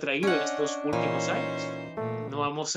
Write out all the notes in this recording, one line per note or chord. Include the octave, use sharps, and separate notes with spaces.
C#4 D4 C#5 D#5 F#5
A#2 E3 C#4 D#4 C5
A#2 A3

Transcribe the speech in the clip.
traído en estos últimos años. No vamos